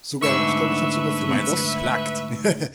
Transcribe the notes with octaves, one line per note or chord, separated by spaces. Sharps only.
D2 G#2 D4 B4 E5 C#6 E6